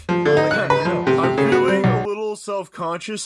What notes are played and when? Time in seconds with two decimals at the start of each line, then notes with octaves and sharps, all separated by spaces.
0.09 F3
0.25 D3
0.37 D#4
0.51 F#6
0.70 B4
0.85 F3
1.07 C3
1.23 C3
1.38 C#3
1.52 F#4
1.68 G3
1.84 B1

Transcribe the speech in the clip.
Oh, you There you got go. I'm feeling a little self conscious.